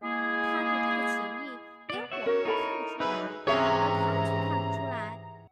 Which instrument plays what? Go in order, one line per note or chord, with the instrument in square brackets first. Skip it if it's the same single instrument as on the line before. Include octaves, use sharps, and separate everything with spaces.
[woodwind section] G#3 A#3 E4 G#4
[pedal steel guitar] B3 D5
[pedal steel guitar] F#4 E5 [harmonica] C#5
[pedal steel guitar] C#4 [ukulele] F#4 A#4
[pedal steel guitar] D#4 A#4 [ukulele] E4 A4 B5
[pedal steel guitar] F#3 D#4 [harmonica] G#4 B4 E5
[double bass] G#2 E3 [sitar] C3 C#4 C#5 [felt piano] G#4 E5 [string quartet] A#5